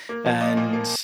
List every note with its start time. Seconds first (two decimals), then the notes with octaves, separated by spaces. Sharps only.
0.09 A#3
0.26 F3
0.41 A#2 D#5
0.57 A#2
0.73 A#3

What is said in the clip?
and